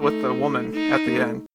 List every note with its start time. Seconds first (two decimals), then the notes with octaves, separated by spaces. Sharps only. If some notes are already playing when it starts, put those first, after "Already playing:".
Already playing: A3 D#4
0.73 D#4
1.06 A#3
1.17 A3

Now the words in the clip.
with the woman at the end.